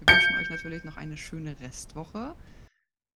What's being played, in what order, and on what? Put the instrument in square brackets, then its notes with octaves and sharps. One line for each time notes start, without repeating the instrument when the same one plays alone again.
[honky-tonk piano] G6 C#7